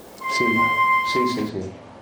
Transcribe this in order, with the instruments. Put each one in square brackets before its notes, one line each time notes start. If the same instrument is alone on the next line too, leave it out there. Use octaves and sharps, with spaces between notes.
[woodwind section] C6